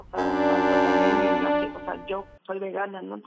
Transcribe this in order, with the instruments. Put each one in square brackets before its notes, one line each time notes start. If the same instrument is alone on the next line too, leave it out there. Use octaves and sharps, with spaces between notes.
[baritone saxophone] F#2 [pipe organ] D4